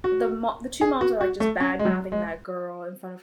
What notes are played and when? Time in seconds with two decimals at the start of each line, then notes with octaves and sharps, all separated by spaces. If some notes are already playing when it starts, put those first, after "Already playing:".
0.04 F#4
0.81 G#4
1.01 F#4
1.21 F#4
1.40 A3
1.60 C#4
1.79 G#3
1.85 F#3
2.12 G#3